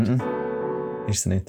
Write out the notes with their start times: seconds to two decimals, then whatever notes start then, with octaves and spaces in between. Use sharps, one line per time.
0.19 D#2 D3 F#3 A3 B3
0.60 D#2 D3 F#3